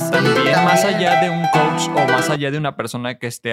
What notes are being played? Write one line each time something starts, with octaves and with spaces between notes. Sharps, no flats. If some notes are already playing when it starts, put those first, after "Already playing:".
Already playing: C3 E3
G4 B4
F#4 A4
A4 C5
C5 E5
F#5 A5
E5 G5
F#5
E5 G5
G5
G2 E3 B3 F#5 A5
E5 G5
G4 B4
E4 G4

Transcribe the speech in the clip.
sí, también, más allá de un coach o más allá de una persona que esté